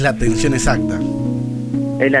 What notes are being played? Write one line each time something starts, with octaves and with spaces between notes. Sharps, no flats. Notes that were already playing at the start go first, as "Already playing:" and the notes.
A3
B2 E4
B2
A3
D#4
A3
B2 C#4
B2
B3
B2
A3
B2 C#4
B2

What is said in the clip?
la atención exacta. Es la